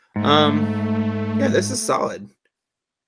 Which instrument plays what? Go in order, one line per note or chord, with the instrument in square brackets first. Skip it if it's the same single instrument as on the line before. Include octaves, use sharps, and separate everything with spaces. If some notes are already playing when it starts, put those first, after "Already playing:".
[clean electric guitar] G#2 [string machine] A3